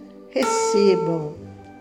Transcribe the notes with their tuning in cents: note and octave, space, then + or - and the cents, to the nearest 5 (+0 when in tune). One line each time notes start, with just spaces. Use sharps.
A4 +35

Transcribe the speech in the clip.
recebam